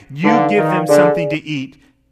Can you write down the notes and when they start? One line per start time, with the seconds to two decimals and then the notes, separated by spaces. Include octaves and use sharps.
0.24 D3 D#4 B4 D5 F5
0.56 D#3
0.89 D3 G#4 D5 G#5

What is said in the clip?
You give them something to eat.